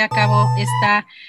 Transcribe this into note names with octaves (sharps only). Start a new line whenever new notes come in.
B2 A5
B5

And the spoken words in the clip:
a cabo esta,